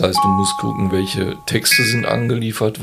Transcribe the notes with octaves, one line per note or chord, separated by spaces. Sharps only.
G#5 C#6
G#6 B6 C#7 D#7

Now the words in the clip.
heißt, du musst gucken, welche Texte sind angeliefert